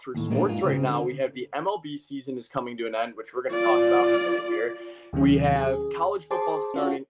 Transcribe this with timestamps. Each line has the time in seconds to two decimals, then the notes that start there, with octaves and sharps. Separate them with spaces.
0.15 D#2 A2
0.30 A#2 G#3 A#3 B3 D4 D#4
0.46 G#2 F4
0.65 C#3 C4
0.85 D3
3.51 F4 D5
5.13 D#2 C3 D#3 F#3 C#4
5.56 G#4
6.31 G#4 C5 A5 C6 D6
6.74 C#4 F4 F#4